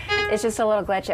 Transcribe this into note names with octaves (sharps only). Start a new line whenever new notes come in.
G#4